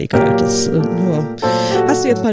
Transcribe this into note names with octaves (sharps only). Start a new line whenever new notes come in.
A#2 F#3 A#3 G4 A#4
A#2 A3
A#2 F#3 A3 A4 C5
G4
F#4 A4
A2 F#3